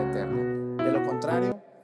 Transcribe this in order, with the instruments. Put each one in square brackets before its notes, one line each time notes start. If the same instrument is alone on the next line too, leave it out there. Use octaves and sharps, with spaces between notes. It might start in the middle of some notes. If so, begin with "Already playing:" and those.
Already playing: [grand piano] C#2 C#3 A3 C#4 F#4
B2 B3
E4
F#4
A4
B2 B3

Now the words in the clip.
eterna. De lo contrario,